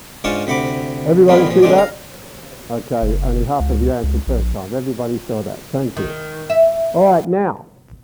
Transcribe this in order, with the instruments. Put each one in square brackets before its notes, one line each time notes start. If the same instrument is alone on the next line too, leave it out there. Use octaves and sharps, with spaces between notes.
[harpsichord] G#2 C#4 D4 F4 A5 C#6
D2 C3 F#5 B5 D6
F2 G3 B3 F4 B4
A#2 F3
D3 G#3 C4 D4 D5
F5 A#5
[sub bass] F#1
C#2
C#2
A#1
[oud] D#3
E5